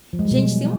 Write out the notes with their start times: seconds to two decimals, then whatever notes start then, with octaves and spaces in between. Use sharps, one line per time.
0.13 F3
0.19 G#3
0.25 G3
0.31 B2
0.37 F#3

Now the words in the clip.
Gente, tem uma